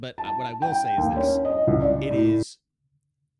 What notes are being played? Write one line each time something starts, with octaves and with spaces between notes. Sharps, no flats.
A5
G5
D#2
C#4
D#5
C#2
D5
A2